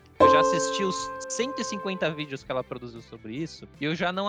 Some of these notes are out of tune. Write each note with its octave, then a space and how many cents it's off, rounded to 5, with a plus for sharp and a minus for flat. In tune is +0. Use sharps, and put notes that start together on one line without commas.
C#4 +0 A4 +0 C5 +0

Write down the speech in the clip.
Eu já assisti os 150 vídeos que ela produziu sobre isso e eu já não